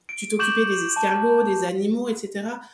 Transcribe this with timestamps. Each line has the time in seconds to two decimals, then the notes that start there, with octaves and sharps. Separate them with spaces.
0.09 D7
0.39 C#6 D6 G6 E7 F#7
0.96 A5